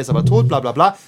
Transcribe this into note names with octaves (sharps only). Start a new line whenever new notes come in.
D#3
E3
B2